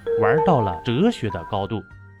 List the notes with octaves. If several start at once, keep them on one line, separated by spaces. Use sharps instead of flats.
A#4
A5
B5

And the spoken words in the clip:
玩到了哲学的高度，